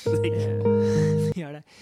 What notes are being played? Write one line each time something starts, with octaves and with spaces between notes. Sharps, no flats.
G#2 A#4
G#2
G#3 A#4
D#3